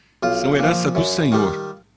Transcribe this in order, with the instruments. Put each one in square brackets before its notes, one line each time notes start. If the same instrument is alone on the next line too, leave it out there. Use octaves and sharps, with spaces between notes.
[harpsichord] B1 F4
A#2 F3
F#2
D#3 G3